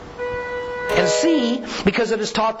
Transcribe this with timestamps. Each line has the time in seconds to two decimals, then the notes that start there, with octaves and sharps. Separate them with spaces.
0.19 B4
0.89 G#3 D5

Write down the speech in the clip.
And C, because it is taught